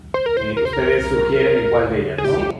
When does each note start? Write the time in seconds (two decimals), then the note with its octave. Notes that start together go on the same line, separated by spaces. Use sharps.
0.14 C5
0.26 A#4
0.37 C5
0.57 A#4
0.65 C5
0.73 A#4
2.18 G#4
2.24 G4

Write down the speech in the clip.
eh, ustedes sugieren en cuál de ellas, ¿no? Sí.